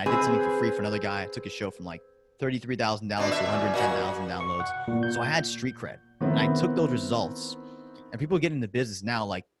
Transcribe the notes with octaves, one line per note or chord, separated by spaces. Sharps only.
C4 G#4 B4
B2 D4
E5
E2
A#2 F#4
C#6
F#5
A#2
G6
D#3 B3 C4 E4